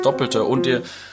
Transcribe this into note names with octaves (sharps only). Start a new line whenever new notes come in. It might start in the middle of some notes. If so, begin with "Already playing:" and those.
Already playing: F#4
C4
C4
F3